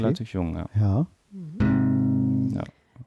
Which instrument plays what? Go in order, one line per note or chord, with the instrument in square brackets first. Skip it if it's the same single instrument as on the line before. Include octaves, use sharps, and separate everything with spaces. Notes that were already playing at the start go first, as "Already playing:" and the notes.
[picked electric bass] G#2 C3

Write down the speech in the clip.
relativ jung, ja. Ja.